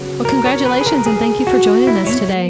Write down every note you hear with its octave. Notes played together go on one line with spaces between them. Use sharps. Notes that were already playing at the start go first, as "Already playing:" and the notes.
Already playing: C#3 F#3 B3
A#4
C#5
B4
G#4
A#4
G#4
F#4
E4
C#5